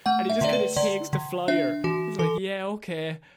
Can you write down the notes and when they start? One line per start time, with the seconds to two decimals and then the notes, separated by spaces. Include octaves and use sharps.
0.06 A3 F#5
0.30 E5
0.41 D3 D5
0.53 B4
0.76 D3 D5
1.13 D3
1.48 D4 E5
1.84 E3 F#4
2.19 E3 A4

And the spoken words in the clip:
and he just kind of takes the flyer. He's like, "Yeah, okay."